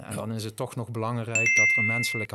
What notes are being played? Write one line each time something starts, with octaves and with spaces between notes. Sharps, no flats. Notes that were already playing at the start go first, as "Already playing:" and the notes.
E7
C7
C7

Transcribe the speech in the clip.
En dan is het toch nog belangrijk dat er een menselijke